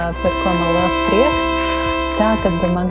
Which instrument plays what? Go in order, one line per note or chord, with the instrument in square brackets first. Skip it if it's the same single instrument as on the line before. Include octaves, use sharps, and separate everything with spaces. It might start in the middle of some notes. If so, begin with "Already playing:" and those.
[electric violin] E4 C5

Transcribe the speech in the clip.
par ko man liels prieks. Tā tad man